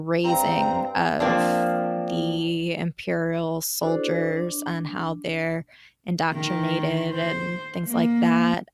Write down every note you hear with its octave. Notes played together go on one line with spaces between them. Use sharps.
G2 C4 G5 A#5
F3 A#3 C4 D4
D4 E4 F#4 A4 C5 D5
D4
D#3
C5
A#3